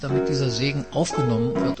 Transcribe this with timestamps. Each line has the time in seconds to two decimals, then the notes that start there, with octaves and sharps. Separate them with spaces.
0.09 F#2 F#4 A#4
1.10 A4 G#5
1.25 A#3
1.55 F#2 E4 B4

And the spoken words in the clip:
damit dieser Segen aufgenommen wird